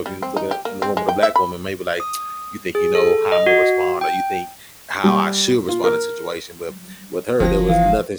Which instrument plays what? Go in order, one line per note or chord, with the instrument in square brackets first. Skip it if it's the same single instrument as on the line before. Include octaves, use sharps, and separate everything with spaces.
[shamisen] G3
C4
D#4
G4
A#3
C4
G#3
G5
E5
B5
[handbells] D#6
G#4
A4
D#5
F#4
G5
[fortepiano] G3
F4
A#4
[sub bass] F#1 [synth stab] D2 C4 A#6 [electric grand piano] F3
[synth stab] E3 [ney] F5